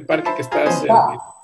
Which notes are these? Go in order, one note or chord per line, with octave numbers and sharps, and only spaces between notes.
F4
C5 E5 A5 B5
F4 G#4 G#5 A#5
B3 C#4 C5 D#5 G#5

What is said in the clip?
parque que estás?